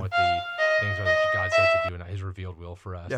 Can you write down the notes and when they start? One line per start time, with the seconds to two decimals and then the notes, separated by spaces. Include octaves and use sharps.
0.12 F5
0.59 D#5
1.06 D#5
1.52 E5